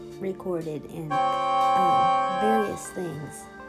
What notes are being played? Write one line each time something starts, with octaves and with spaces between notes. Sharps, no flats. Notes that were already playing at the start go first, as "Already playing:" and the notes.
C4 C#5 G5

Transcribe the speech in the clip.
recorded and um, various things,